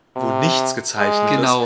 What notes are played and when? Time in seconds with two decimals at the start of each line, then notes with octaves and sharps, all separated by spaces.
0.16 C3
0.97 G#3